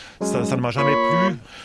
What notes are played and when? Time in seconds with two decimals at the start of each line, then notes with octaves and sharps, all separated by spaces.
0.21 F#3 G#3 C#4
0.78 A#3 F4 C#5 B5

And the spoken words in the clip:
ça, ça ne m'a jamais plu